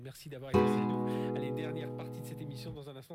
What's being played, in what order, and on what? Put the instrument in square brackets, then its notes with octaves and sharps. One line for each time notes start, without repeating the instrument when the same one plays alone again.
[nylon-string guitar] B2 G#3 D#4 F#4 G#4 B4